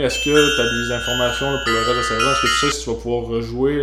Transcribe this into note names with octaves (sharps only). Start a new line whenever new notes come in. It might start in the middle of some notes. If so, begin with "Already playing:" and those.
E7 G7
F6 F#6 G#6 F7 G7
F#7 G7
D#6 F6 A6 B6
E6 F6 D#7 F7
F6 A#6 C7 D#7 F#7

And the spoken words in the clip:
Est-ce que tu as des informations là, pour le reste de la saison? Est-ce que tu sais si tu vas pouvoir rejouer?